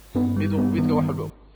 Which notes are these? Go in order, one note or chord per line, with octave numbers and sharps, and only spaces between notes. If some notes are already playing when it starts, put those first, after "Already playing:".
G2 B3
G3
G3 B3
D#3 B3
D#3